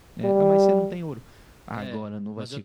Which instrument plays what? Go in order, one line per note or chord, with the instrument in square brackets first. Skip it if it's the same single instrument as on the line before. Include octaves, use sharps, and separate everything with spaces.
[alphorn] G3